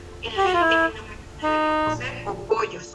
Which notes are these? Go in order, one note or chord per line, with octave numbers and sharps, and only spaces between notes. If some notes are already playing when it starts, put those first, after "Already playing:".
G4
F#4
F4
E4
D#4